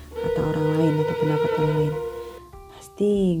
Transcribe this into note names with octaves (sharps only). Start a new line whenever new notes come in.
A#4 B4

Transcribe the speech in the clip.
kata orang lain atau pendapat orang lain. Pasti